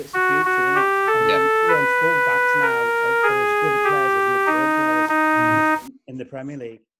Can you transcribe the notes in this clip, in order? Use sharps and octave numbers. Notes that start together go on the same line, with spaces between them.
F#4
F#4
G4
A4
B4
A#4
G#4
G4
D#4
D#4